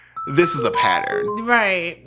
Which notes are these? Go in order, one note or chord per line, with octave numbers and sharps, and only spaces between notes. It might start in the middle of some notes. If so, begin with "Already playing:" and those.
E6
E6
A#4
B5
G5
G#4
C6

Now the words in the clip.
this is a pattern. Right.